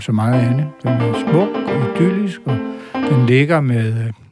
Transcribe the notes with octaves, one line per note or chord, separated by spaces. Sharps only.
C4 E4
C4 E4
A#3 D4
A3 C4
G3 A#3
A#3 D4
A3 C4
G3 A#3
G3 A#3
G3 A#3
A3 C4
C4
A#3 D4